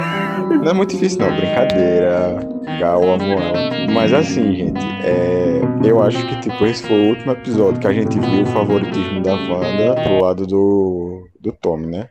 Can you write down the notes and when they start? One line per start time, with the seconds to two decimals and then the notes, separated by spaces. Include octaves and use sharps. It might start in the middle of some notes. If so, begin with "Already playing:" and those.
Already playing: E3 F3
0.12 G3
0.25 G3
0.35 F#3
0.59 G3
0.76 F#3
0.88 F#3
0.93 F3
1.11 F#3
1.20 D3
1.28 D#3 G#3
1.51 G3
1.74 G#3
1.98 A3
2.16 A#3
2.32 C4
2.50 B3
2.67 D#3 B3
2.91 A#3
3.02 F#3
3.13 G#3
3.20 G3
3.37 D3 G#3
3.54 C3 A3
3.60 B2
3.71 A#3
3.78 F#2
3.83 G2
3.88 A#3
4.01 G2
4.06 F#2
4.23 G2
4.30 F#2
4.63 G#2
4.75 G2 B3
5.11 B2
5.45 C3
5.62 B2
5.80 B2
5.97 A#2
6.15 C4
6.49 B3
6.84 A#3
7.54 B2
7.71 B2
7.88 C3
8.05 A2
8.18 B2
8.22 A#2 B3
8.45 B2 B3
8.58 F#3
8.69 F3 A#3
8.83 A#3
8.92 F#3 A3
9.15 G3
9.27 A3
9.39 C#3
9.61 B2 G#3
9.79 A#2
9.96 D#3